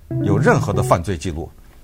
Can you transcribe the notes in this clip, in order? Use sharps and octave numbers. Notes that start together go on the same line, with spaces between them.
C3 E4
D4
D#3 D#4
C2
C2
C3 F#4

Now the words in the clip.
有任何的犯罪记录。